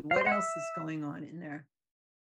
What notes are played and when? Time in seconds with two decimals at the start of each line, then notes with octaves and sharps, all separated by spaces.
0.11 F5
0.16 C5
0.21 C6
0.26 F#5
0.32 E5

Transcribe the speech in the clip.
What else is going on in there?